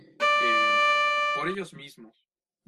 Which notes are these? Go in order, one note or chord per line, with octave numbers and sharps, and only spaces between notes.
D5